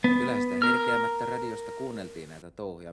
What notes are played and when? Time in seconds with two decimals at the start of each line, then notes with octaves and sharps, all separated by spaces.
0.04 B3
0.62 A#4 F6